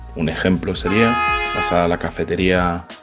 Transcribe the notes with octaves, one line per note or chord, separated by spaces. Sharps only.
F4 G#4